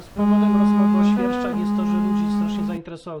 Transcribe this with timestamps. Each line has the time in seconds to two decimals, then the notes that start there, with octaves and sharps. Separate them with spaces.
0.19 G#3
1.20 B3
1.52 G#3